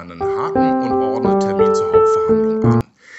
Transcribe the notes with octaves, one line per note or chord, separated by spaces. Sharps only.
G4
C4
G4
G3
A4
A4
A3
A#2